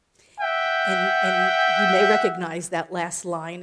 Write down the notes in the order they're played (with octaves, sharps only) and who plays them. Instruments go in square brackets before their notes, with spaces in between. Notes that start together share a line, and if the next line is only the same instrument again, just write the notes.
[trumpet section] E5 F#5 G5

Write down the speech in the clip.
And, and you may recognize that last line.